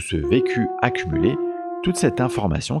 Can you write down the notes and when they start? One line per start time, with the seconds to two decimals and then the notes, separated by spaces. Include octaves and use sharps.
0.23 F4
0.30 F#4
1.12 E4
1.22 F4